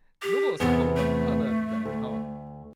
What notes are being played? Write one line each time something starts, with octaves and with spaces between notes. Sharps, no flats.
G4
E2 C3 E3 B3
A3
D2